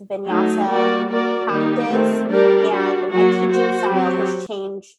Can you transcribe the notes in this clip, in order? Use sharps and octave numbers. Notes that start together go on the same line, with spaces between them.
F#3 A3 D#4
G3 A#3 F#4 A#4 D5
A#3 F#4 A#4 D5
D#3 G3 A#3 D#4 G4
D#3 A3 C4
G3 D4 G4 A#4 D5
G3 D4 F#4
F#3 A#3 F#4
A#3 F#4 C5
F#3 C4 G4